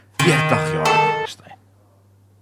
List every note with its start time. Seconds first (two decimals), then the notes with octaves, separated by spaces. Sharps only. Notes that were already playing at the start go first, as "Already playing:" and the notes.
0.20 D#3
0.85 A4